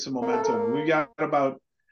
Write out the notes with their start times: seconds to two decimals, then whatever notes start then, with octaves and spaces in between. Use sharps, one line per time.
0.22 A#3
0.33 A4
0.43 A#4
0.53 A#3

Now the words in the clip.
some momentum. We've got about